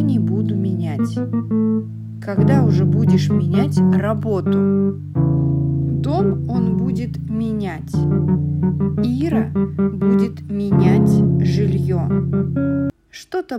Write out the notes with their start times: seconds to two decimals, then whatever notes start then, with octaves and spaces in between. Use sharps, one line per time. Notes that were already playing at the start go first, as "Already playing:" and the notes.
Already playing: A2 E3
0.99 A#3
1.17 B3
1.33 A#3
1.51 A3
2.37 G2 D3 F3 G#3
3.07 F#3
3.30 G#3
3.54 G3
3.77 F#3
4.46 G3
5.15 E2 C#3 E3
6.19 G3
6.55 F#3
7.93 F2 D3 F3 G3
8.11 G3
8.28 F#3
8.63 F#3
8.80 G3
8.98 G#3
9.33 A3
9.55 G3
9.79 G3
10.02 G3
10.71 F2 C#3 F3 G#3
10.79 G3
10.86 G#3
12.10 G3
12.33 G3
12.56 C#4